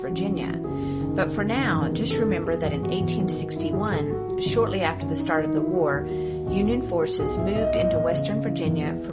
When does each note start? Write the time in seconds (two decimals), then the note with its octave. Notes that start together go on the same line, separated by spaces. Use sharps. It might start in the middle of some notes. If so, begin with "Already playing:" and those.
Already playing: F#4
0.10 A1
0.28 A1
0.46 E3
0.64 F#1 G#4
0.82 F#1
1.01 D#3
1.19 F#1
1.37 F#1
1.55 D#3
1.73 E2
1.92 F#1
2.10 D#3 A4
2.29 E2
2.46 E2 G#4
2.64 E2 G#4
2.83 E2 F#4
3.00 E2
3.19 D#3
3.38 D#3
3.55 F#2 E4
3.73 G#1 G#4
3.92 G#1 A4
4.09 F#3 F#4
4.29 F#3
4.46 G#1
4.65 F#3
4.83 F#2
5.01 D#3 C#4
5.19 D#3 D#4
5.37 D#3 D#4
5.56 F#3 E4
5.73 D#3 F#4
5.91 D#2
6.10 F#3
6.29 D#2
6.46 B1 F#4
6.65 A2
6.82 F#3
7.01 F#3
7.19 B1 G#4
7.37 B1 E5
7.47 E5
7.55 B1 D#5
7.74 A2 D#5
7.92 E2
8.10 C#3
8.28 C#3
8.46 E3
8.65 E2
8.83 E3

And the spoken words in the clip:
Virginia. But for now, just remember that in 1861, shortly after the start of the war, Union forces moved into Western Virginia for